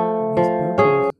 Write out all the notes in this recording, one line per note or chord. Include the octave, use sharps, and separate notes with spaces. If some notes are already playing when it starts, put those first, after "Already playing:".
Already playing: F3 A3
F3
C#4 G#4